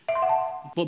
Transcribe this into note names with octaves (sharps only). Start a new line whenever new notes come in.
E5
C6
F#5
A5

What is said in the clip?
will